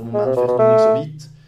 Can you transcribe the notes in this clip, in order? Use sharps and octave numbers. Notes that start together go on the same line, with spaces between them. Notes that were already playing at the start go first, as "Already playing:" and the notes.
G#3
C3
B2
B2
A3